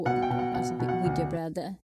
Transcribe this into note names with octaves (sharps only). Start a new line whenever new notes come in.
B2 F#5
G5
B2
F#5
B2 F#5
B2
F#5
D2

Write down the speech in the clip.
alltså ouija-bräde.